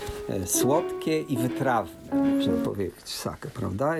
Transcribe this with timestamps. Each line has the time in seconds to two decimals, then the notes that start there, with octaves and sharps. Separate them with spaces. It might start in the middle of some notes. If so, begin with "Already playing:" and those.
Already playing: G#4
0.54 E4
0.61 F#4
1.36 E4
2.12 C#4
2.49 A#3